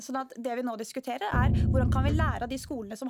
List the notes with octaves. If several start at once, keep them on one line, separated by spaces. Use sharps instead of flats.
E1 C#2 A2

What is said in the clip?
sånn at det vi nå diskuterer er hvordan kan vi lære av de skolene som